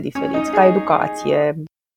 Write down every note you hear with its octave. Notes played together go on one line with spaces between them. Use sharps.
C#4
D#4
G#4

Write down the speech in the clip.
diferiți, ca educație,